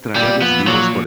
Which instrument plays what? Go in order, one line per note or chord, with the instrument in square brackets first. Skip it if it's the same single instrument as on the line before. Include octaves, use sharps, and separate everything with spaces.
[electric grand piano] A#2 [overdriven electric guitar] G3
[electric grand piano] F3 [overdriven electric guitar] B3
[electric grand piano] A#2 [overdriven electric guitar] F#3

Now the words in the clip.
tragados vivos por